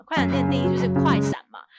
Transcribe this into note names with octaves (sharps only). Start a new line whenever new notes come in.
F#2
C#3
C#3
F#3
F#2
C#3
G#3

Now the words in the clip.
快闪店的定义就是快闪嘛，